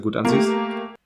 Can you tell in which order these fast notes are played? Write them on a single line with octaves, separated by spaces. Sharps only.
A#3 A3 G4